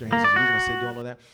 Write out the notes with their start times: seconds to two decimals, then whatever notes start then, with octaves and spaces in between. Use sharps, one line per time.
0.13 A#3
0.24 D5
0.36 F#4